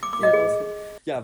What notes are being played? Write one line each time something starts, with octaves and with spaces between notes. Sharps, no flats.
D6
D6
D#5
G#4